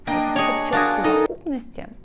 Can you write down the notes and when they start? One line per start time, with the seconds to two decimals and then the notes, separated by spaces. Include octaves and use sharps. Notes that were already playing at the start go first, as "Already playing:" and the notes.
0.07 A#3 D4 D#5 G5
0.36 G#4 C#5
0.72 D4 F4 F#4 G#4 A#4
1.04 D#4 A4 D#5